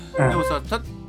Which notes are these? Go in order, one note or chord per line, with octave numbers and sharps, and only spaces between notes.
G#2 D#3 F#3 A#3 C5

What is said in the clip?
まう。でもさた